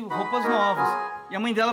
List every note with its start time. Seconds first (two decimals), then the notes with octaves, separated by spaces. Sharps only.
0.10 G#3 D#4 F#4 B4 B5
0.33 G#5
0.43 A#3 D#4 F#4 A#4 A#5
0.60 A#4 A#5
0.76 F#3 B3 F4 G#4 G#5